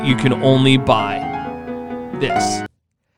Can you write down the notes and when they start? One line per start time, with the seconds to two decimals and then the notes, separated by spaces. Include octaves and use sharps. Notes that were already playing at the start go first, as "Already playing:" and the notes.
Already playing: F#3 A3 F#5
0.08 A2
0.32 F#3
0.54 A3
0.77 C#3
0.99 C#3 F5
1.11 F#5
1.22 E2 G5
1.33 G#5
1.45 B3
1.67 B3
1.90 B3
2.13 F#3
2.30 F5
2.35 G#2 F#5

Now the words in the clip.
You can only buy this.